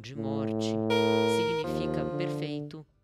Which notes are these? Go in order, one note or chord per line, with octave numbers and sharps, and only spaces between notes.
A2
A#4
D#2 F3
D3